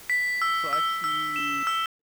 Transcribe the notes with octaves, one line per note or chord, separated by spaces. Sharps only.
B6
E6
E6
E6
E7
E6